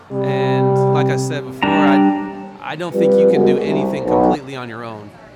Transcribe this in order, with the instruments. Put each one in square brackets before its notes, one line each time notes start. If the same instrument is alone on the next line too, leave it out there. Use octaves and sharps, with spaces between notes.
[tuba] C3 [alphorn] G3
[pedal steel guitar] G3 D4 A5 A#5
[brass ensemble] F3 G3 C4 F4 B4
G3 G#3 B3 F#4 A#4
C2
B1